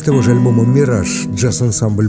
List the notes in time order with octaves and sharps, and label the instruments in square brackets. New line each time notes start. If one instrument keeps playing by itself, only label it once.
[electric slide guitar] F#3 G3 B3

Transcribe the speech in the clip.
того же альбома «Мираж» джаз-ансамбль